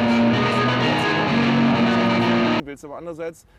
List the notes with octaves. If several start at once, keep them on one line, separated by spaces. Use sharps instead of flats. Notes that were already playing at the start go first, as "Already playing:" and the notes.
Already playing: A#2 G#3 B3
A#4
B2 G#3 B3 F#4
A#4
G#4
B4
D#3 G#3 B3 A#4
G#4
C#3 F#3 A#3 G#4
F4
A#2 F#3 B3
F#4
F#4
A#4
A#2 F3 B3 F#4
D#4